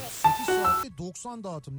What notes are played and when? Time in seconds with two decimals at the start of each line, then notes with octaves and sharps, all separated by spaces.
0.24 A5
0.48 F#4
0.64 E6